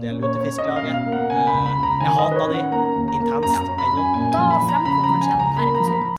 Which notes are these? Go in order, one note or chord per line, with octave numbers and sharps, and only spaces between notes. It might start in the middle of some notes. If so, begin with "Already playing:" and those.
Already playing: A#2
C#4
C#5
C#4
C#5
C#4 D#5
F5
B2
F5
A#3
F#5
C#3 G#5
B5
C#2
B5
C#2
A#5
D#3 G#5
D#5
D#3
B4
C#5
C#4
F#5
A#3 A#5
D#2
A#5
A#3
F#2 A#5
A#5
C#4
B5
F#2
G#5
A#2 G#5
G#5
F3
B5
F3
A#5
C#3 B5
A#5
F3
G#5
C#2
A#5
A#3 B5
A#5
F3
A#5
B5